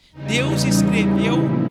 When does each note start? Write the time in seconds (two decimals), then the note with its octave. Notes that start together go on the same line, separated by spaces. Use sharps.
0.12 E2 C#3 E3 G3 D#4
0.75 E4
1.37 A#2 F3